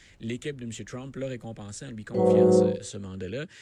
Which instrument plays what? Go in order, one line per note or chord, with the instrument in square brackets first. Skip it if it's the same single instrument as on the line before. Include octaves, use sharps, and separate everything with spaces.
[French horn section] G#2 F#3 [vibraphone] F#4 B4 C5